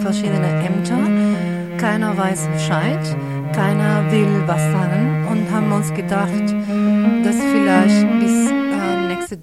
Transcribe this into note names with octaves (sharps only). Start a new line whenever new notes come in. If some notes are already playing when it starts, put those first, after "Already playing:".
Already playing: G#3
D#3
F3
G#3
F3
F3
D#3
C#3
D#3
D#3
D#3
F3
D#3
F3
G#3
G#3
A#3
C#4
G#3
A#3
C#4
F4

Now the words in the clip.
verschiedenen Ämtern. Keiner weiß Bescheid, keiner will was sagen und haben uns gedacht, dass vielleicht bis äh, nächsten